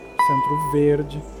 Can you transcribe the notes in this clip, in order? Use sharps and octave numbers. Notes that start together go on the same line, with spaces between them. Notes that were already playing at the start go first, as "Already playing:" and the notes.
B5